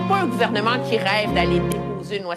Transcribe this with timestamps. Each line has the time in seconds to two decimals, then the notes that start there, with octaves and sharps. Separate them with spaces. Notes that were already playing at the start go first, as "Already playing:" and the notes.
Already playing: A#2 F#3 A#3 F4
0.48 C3 F#3 C#4
1.23 C#2 C#3 F3 A#3 F4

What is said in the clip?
pas un gouvernement qui rêve d'aller déposer une loi